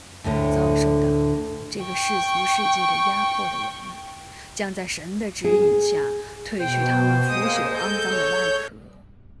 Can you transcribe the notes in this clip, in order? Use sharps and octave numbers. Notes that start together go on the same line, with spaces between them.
D2 A2 D3
G5 C#6
G#4
B2 C5 G5
G#3 A#3 D#6
A4 G6
C#5